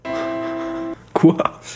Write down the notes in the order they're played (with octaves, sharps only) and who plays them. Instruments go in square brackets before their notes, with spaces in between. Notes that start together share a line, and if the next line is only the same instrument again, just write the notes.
[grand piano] C4 E4